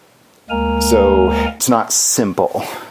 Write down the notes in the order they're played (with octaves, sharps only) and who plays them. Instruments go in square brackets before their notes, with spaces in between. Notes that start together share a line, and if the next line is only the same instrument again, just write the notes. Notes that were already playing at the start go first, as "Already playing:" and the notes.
[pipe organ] D2 G#3 A#3 A#4 G#5 A#5